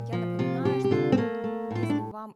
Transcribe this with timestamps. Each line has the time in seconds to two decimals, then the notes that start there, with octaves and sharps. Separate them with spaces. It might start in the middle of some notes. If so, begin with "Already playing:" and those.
Already playing: A#2
0.13 F3
0.39 C3 F4
0.65 C3 G4
0.84 G4
0.91 D3 F4
1.12 C4
1.17 A3 A#3
1.44 A3
1.71 A2 F4
1.83 E4
1.90 D4